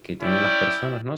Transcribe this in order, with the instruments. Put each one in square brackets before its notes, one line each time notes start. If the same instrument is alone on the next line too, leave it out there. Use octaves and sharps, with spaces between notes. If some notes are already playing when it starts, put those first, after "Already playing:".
[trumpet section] C#4 E4 D5 G5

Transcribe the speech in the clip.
que, tienen las personas ¿no?